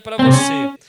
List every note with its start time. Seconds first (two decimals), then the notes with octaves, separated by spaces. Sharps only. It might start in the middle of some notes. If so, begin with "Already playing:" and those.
0.19 C4
0.26 C3
0.33 C#4